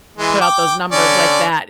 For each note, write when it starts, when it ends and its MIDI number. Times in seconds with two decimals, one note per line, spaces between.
0.17 0.37 52
0.17 0.37 56
0.41 0.75 79
0.41 0.75 86
0.92 1.45 50
0.92 1.45 61
0.92 1.45 74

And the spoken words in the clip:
put out those numbers like that.